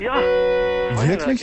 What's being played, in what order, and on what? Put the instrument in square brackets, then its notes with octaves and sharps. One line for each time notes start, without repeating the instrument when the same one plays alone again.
[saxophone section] F#3 C#4 B4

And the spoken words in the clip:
Ja. Wirklich?